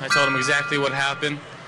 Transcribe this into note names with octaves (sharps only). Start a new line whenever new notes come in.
D6 F6 G6 B6 D#7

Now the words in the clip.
I told them exactly what happened.